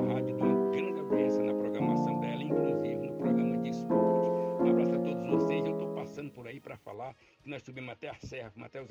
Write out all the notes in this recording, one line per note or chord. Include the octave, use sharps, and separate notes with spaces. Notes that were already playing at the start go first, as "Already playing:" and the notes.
Already playing: B2 G3 C4 D#4
G3 B3 E4 G4
G#3 C4 D#4
D3 F3 A#3 D4
D#3 G#3 C#4 F4 A#4
C#3 F3 A#3
F3 A3 C4 E4 G#4
F3 A#3 C#4 F4
E3 G#3 C#4 E4